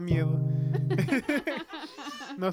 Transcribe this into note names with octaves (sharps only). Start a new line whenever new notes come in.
C3 D#3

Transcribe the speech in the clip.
miedo. no